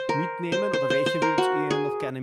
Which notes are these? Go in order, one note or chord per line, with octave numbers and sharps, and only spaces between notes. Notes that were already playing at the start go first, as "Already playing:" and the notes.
Already playing: C5
A#4
C5
C5
C5
C5
A#4
F#4
G#4